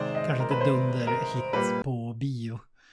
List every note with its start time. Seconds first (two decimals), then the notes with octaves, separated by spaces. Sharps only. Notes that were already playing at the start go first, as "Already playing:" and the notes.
Already playing: C3 D#3 G#3 C5 D5
0.15 D#5
0.40 A#4
0.51 B4
0.61 C5
1.07 A#4
1.53 A#2 G3 A#3 B4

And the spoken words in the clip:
Kanske inte dunderhit på bio